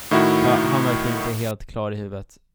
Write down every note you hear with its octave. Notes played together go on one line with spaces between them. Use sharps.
A2 D#3 E4 F#4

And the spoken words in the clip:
Ja, han verkar ju inte helt klar i huvudet.